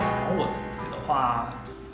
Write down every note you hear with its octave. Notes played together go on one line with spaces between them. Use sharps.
C#2 B2 G#3 G#5 C#6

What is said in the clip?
然后我自己的话，